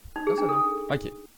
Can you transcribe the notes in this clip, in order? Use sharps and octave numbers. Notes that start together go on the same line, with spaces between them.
D#4
G#4
D4
A4